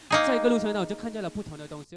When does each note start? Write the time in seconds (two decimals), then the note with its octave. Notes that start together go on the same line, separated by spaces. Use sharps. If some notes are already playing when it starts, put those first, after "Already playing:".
0.10 A#3 D#4 G#4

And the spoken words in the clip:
这个路程当中，我就看见了不同的东西。